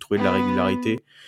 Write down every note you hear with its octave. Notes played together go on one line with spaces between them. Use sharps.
B3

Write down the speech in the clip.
trouver de la régularité,